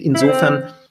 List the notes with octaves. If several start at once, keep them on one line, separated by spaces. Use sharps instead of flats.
E4
C5
C4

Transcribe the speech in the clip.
Insofern